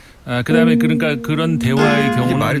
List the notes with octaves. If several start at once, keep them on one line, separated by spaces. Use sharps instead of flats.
A#3
G#3 F4 G#4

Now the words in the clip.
아, 그 다음에 그러니까 그런 대화의 경우는